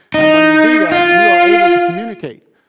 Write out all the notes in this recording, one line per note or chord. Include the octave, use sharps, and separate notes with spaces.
D#4
F4